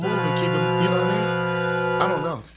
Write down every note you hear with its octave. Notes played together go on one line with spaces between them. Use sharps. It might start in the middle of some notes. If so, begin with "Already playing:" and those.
B2 F3 B4 F6